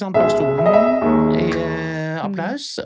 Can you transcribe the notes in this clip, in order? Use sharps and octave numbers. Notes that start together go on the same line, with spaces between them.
B1 B2 G#3 E5
E5
D#5
E5
D#2 D#3 G#3